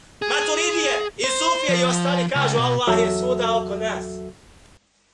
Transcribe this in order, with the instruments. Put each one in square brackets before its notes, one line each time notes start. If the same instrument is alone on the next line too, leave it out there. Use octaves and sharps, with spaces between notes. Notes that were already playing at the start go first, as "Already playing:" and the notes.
[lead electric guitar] G#4
C5
F3
C#2
B2
[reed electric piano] E2 F#3 F#4 A4 E5 E6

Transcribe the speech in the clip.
Maturidije i Sufije i ostali kažu Allah je svuda oko nas.